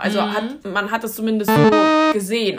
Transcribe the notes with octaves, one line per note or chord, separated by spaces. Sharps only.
A3
D3
A3
D#4